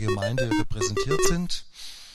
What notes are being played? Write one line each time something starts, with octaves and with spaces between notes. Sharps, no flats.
F#4
D5
C5
D#4
F#4
G4
G4
F#4
G4